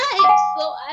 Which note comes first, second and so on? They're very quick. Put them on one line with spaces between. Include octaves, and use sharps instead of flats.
D6 F#5 G#5